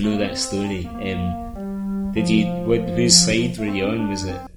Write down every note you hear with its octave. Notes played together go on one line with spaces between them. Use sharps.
A3
A#3
C4
C4
D4
A#3
A#3
G3
F3
F3
A3
C4
D4
D4
C4